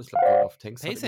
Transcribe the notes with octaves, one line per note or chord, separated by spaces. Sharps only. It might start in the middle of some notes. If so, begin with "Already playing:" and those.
C5 D5 F5 F#5